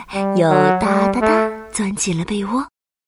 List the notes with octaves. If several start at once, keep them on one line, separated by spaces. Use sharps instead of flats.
G3
F#3
G3
A3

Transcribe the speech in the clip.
又哒哒哒钻进了被窝。